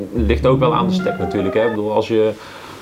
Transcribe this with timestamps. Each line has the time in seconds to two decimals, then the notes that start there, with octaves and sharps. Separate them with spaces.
0.18 D2
0.42 C#3
0.54 D#3
0.79 F#3
0.99 F5
1.20 G4
1.39 D#5
1.57 A5